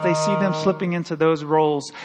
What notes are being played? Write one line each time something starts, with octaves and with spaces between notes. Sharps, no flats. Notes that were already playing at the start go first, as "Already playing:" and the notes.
Already playing: D#3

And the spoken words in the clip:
they see them slipping into those roles.